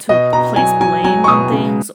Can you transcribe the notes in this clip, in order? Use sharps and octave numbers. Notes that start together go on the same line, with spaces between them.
B2 D#5
B2 A#5
F#3 G#5
F#3 G#5
F#3 G#5
C#6
B2 D#6
C#3